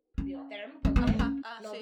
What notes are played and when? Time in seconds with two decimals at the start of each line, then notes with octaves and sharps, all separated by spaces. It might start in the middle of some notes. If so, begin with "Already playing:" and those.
0.18 C#4
0.85 C#4
0.96 B3
1.07 A3
1.19 C#4